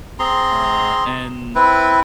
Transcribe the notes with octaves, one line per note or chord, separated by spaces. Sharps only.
C4 G#4 A#5 C6
C4 E4 B4